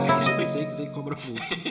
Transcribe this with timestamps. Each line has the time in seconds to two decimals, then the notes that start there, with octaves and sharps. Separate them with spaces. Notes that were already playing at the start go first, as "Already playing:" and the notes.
Already playing: C#3 F#3 A#3
0.09 E4
0.26 D#5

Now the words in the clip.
É, chama isso aí que você cobra pouco.